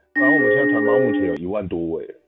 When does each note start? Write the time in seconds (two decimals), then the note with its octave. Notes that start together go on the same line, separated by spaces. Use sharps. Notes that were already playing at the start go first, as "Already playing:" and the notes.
0.16 D4 A#6
0.38 G#4 C5
0.60 D4
0.82 G#4 C5
1.04 D4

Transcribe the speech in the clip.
然后我们现在团妈目前有一万多位。”